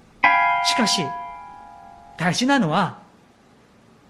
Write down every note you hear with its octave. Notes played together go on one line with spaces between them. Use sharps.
F5 G5 G#5 B5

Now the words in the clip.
しかし、大事なのは、